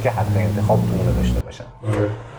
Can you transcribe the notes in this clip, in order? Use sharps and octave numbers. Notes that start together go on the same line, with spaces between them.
G#2
A#1
B1